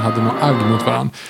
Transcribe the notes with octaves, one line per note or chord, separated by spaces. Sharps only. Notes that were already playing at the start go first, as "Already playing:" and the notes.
Already playing: F2 D#5
C3
A#2 D5
C5
A#2 D5
F3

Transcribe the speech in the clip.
hade något agg mot varandra.